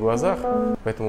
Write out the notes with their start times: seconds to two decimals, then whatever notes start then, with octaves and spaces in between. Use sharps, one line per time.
0.15 B3
0.44 B3
0.52 A3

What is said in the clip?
глазах, поэтому